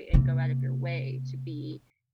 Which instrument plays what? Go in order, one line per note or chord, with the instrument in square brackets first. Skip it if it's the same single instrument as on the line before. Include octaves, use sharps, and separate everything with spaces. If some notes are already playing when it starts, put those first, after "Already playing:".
[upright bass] C3 A#3